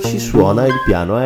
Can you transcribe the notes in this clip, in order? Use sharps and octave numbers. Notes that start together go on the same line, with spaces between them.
A#2
D3
C6 G6 G#6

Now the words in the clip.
ci suona il piano.